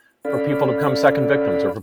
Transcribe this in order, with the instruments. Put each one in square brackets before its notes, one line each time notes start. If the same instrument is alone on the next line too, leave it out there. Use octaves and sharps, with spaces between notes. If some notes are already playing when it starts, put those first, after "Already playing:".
[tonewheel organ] C#4 A4 D5 F5 B5